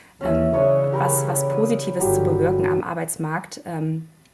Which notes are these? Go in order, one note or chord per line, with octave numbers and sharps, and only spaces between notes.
D#2 C#4 E5
C#3 E3 D4 C#5 D#6
G4 A#4 B4
D#6
G1 F#3 G4